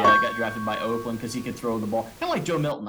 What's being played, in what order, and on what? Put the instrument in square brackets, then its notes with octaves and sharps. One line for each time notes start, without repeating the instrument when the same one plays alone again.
[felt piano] C#6 G6